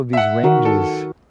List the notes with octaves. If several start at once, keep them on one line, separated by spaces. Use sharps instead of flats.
E5 F#5
D#3 F#4 A#4
A4